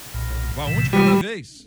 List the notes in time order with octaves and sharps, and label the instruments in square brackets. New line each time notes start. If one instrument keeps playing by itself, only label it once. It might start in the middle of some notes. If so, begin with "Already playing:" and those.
[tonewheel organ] B1 A#2
A2 C3 E3
[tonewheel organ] E3 G#3 F4 [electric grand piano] G3